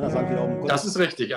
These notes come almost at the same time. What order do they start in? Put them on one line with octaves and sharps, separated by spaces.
G#3 D#3 E3 F#3